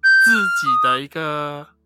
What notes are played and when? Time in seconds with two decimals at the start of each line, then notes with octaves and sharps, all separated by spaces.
0.04 G6
0.35 F6
0.66 D#6